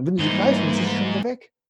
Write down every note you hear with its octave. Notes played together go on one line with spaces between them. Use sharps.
G#2 E3 G3 A#3 D#4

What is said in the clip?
Und wenn du sie greifen willst, ist sie schon wieder weg.